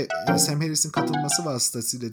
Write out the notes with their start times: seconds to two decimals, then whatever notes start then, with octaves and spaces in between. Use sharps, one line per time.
0.10 E5 F#5
0.27 D3 F3 A#3 C#4 F5 G5
0.96 B2 F#3 B3 E4 F5 G5
1.13 F#5 G#5
1.31 F5 G5